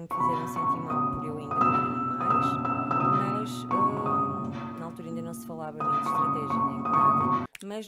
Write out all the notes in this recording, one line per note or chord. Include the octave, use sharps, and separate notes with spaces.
C#6
B2 B5
C#6
B2 D#6
D#6
B2 E6
D#6
B2 E6
E6
E6
B2 D#6
B2 C#6
C#6
D#6
A#2
A#2
A#2 D#6
C#6
D#6
A#2 C#6
D#6
C#6
D#6
B2 C#6